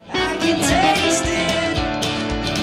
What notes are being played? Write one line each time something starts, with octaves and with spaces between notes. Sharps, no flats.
F#4
E4
C#4
D#4
E4